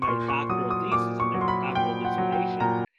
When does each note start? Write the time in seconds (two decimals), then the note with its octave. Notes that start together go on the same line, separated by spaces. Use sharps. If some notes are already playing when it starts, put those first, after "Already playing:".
0.02 C#6
0.07 A#2 C6
0.28 C#6
0.49 F#3 D#6
0.70 D#6
0.92 A#2 D6
1.20 C#6
1.34 F#3
1.41 C6
1.48 B5
1.75 A#2 G5
2.05 F#5
2.18 F#3
2.32 G5
2.60 A#2 A#5